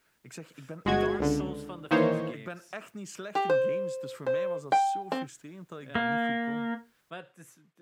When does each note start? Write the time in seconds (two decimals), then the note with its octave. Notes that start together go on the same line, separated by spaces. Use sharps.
0.85 G1 G#3 F#4 G#6
1.19 C#2 D3
1.91 D#3 E3 A#3 D#4 C5 C#5
3.35 G4
3.50 C5
4.27 C5
4.72 G5
5.12 C4
5.95 A#3